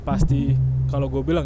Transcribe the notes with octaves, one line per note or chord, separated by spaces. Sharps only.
G3
D#3
C3
A#3
C3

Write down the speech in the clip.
pasti kalau gue bilang